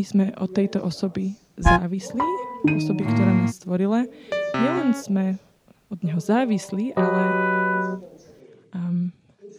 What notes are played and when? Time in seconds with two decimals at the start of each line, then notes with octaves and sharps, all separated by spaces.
1.66 B2 F4 G#5
2.20 B5
2.64 D#3 D#7
3.01 A2 A#3
4.32 D5
4.54 C3
4.77 C#4
6.97 F#3 G4 B4 D#5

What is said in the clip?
sme od tejto osoby závislí, osoby, ktorá nás stvorila, nielen sme od neho závislí, ale um,